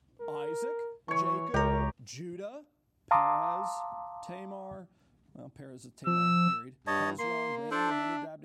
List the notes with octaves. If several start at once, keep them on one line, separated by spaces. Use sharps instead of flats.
A#4
E3 C#5 C#6
C#2 G4 A#4 A#5
F5 A5 A#5 C6 D6 D#6
F3 E6
G2 C#5 D#5 A5
A#3 C6
D4 A4 C5
E5